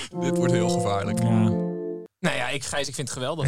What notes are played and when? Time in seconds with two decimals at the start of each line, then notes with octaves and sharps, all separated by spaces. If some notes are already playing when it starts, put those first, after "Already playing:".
0.13 F3 E4
0.59 B4 F5
1.05 F3 A3
1.51 D4 F4 A4 E5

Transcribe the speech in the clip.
Dit wordt heel gevaarlijk. Ja. Nou ja, ik, Gijs, ik vind het geweldig.